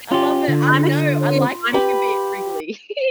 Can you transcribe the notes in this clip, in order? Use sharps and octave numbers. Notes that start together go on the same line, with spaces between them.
C#4 F4 G4
D3
G4 B4 B5